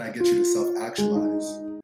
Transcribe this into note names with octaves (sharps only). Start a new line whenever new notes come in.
F4
G#3
D#4